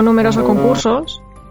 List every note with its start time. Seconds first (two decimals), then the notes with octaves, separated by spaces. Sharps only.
0.20 C#3
0.37 B2
0.55 C#3